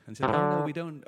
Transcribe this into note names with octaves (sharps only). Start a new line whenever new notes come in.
C3
A2
D3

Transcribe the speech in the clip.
And said, Oh, no, we don't.